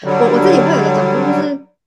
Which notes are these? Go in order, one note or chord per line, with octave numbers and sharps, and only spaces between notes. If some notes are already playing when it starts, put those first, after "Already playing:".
D3 F#3 G3